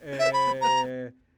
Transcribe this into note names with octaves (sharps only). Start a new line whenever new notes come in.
E5
B5
A#5